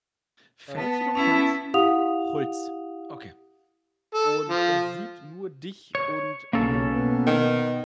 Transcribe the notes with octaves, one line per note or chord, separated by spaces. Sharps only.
B3 A5
B3 C#4 E4
E4 G4 F5 F#5 D#6 F7
A4
F3
C#5
B1 C#3 A#3 C#4 A4
B2 B3
D#3